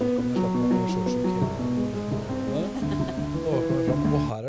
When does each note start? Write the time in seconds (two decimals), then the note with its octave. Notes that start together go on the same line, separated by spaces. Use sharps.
0.01 B3
0.18 B3
0.36 F#3
0.54 B2
0.71 F#3
0.89 F#3
1.06 B3
1.24 F#3
1.42 C2
1.59 B2
1.77 G#3
1.93 G#3
2.12 C2
2.29 C4
2.47 G#3
2.64 C4
2.82 D2
3.00 C3
3.17 D2
3.34 E3
3.52 E3
3.69 E3
3.87 D2
4.04 D2